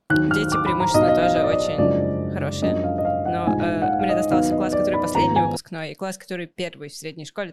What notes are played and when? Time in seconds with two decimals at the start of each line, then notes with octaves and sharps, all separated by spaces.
0.10 D#2 D#3 F#3 F#6
0.31 F6
0.52 D6
0.66 B5
0.80 A#5
0.94 B1 B2 F#3 D#5
1.02 F5
1.08 D#5
1.22 F5
1.36 D#5
1.44 D5
1.51 D#5
1.78 F#1 F#2 F3 G#3 D4 D5
2.62 F#2 F3 G#3 D4 D#5
2.84 F5
2.98 D#5
3.05 F5
3.26 F#5
3.46 A#1 G#2 F3 G#3 G#5
3.82 F#5
3.88 F5
4.00 F5
4.09 D#5
4.30 D#2 D#3 F#3 B3 F5
4.51 D#5
4.73 D5
4.94 B5
5.15 G#1 G#2 F3 B3 A#5
5.36 G#5